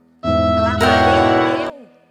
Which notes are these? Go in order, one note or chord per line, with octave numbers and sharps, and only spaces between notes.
E2 G#2 E5
B2 D3 E4 A#4 C#5 E5 F#5 G5